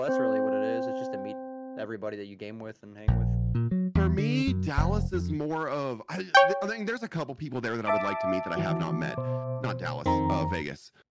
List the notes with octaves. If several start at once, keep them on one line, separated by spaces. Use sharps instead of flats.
C4 C5
A#1
A#2
F#3
E2
D3
F#2
F1
F2
C#5 G5
E5 A5 D6
D#3 E3 F#4
B2 C5
F2 D#3 C4 A#5